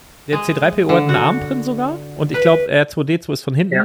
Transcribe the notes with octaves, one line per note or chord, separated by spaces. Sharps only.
G#3
D3
F#4
B4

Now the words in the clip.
Der C3PO hat einen Armprint sogar und ich glaube, R2D2 ist von hinten Ja.